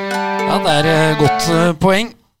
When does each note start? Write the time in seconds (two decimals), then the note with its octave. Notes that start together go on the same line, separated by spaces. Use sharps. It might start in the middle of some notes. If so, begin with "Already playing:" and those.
Already playing: G3
0.11 F#5 A5
0.39 A4
0.67 D5 G5
0.86 G3
0.95 A3 A4
1.24 C#5 F#5
1.52 B4